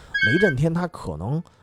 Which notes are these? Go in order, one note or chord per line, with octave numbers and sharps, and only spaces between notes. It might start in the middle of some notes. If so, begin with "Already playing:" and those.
G6 G#6 C#7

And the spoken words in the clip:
雷震天他可能